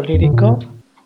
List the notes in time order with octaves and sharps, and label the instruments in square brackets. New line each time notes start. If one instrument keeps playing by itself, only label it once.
[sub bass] F2
D3
A#2